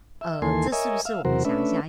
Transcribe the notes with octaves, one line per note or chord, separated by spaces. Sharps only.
E5
D#2 E3 A#3 A4 G#5 C6
A#4 C#5 D#5 E5 G#5
E5 F5
E2 C3 F#3 F#4 A#4 C5
A3 C#4 D4 B4 E5